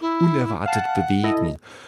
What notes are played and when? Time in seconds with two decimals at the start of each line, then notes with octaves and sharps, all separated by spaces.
0.01 E4
0.66 F5 F#5 A5
1.24 E4 A4 D#5